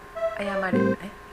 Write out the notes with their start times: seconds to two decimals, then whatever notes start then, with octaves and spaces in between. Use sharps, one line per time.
0.16 E5
0.45 D5
0.72 A2 G3 C4 G4 A#4 C5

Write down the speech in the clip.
謝れえ？